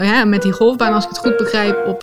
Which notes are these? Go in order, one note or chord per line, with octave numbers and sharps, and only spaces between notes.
G4 B4
F4 A4 F5
A#4 C#5
F4 F#4 A#4 F5